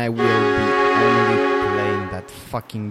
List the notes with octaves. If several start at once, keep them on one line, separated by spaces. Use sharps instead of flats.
C#4 F#4 G#4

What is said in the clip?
I will be only playing that fucking